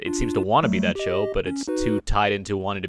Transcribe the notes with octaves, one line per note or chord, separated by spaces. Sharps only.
D4 F4
F#3 G3 A3
G4 D#5
C#4
D#4 F#4 B4